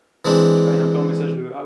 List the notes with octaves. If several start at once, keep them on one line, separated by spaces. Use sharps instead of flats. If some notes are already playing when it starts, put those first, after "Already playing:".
E3 G#3 C4 D4